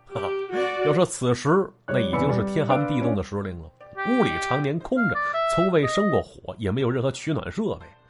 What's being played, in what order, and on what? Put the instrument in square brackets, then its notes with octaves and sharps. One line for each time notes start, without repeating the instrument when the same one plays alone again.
[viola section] G4
F#4 D5
[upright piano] G3 C#5 F#6
F1 E2 D5 B5 E6 C#7
G3
D4 B4 F5 B5 E6 D7
C#4 D4
[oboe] G4
F5
D5
E5
D#5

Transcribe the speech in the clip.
哈哈，要说此时那已经是天寒地冻的时令了，屋里常年空着，从未生过火，也没有任何取暖设备。